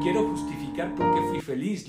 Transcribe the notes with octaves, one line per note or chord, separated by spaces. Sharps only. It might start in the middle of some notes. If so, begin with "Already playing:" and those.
Already playing: D2 D3 A#4
G2 F3 A#3 A#4